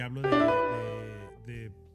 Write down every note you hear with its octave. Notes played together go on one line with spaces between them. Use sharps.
G4
D4
E4
B4